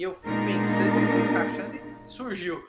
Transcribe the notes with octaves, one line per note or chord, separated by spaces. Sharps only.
A#2 G#3 B3 D4 D#4 A#4